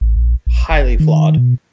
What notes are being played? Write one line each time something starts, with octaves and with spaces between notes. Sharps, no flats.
A1
A#1
A#1
F#1
D#3
B2